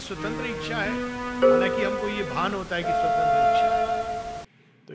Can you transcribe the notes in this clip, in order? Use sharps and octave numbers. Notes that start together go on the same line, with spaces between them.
D#3
B3
G#4 A#4 C5
A3 F5